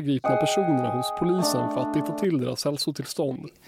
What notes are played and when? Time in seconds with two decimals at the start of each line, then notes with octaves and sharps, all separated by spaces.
0.24 G#4 D#5 F#5 G5
1.38 A3 D4